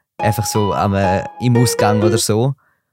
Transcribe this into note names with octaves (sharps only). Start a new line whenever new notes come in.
G#5
B5
G#5
A#4
B4
F4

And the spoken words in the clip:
einfach so am, äh, im Ausgang oder so.